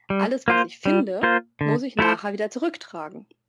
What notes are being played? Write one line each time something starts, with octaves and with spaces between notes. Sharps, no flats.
G3
A#3 F4 C5
G3
A#3 F4 C5
D3
A3 E4 A4 C5